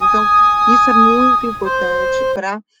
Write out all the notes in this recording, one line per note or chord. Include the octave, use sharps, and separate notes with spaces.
G#5 D#6
C5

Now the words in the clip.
Então, isso é muito importante para